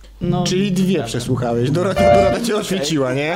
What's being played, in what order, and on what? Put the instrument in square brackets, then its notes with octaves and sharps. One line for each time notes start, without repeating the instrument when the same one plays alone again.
[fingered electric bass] D3 G3 G#3
A#2 D#3 G#3
[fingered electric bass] B1 F2 A#2 [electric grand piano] D5 F5